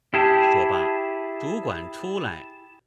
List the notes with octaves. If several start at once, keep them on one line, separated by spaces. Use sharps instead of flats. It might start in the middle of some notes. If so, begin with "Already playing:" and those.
E4 G4 G#4 A5